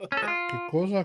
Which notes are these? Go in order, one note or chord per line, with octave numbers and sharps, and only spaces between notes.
C#4
A4
G#3
F4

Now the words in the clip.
Che cosa?